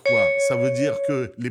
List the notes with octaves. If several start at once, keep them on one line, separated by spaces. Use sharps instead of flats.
C#5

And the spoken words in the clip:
quoi? Ça veut dire que les